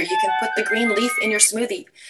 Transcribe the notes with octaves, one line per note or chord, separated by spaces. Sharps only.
A5
F#5
G6
C7
D#6
C#7
D7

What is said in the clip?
You can put the green leaf in your smoothie